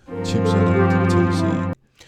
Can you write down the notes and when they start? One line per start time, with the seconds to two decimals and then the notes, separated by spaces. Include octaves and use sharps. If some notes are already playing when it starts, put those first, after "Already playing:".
0.12 G2 F3 C4 A#4
0.34 A#4
0.43 A4
0.65 F4
0.74 G4
1.00 G4
1.05 F4
1.30 D4
1.36 E4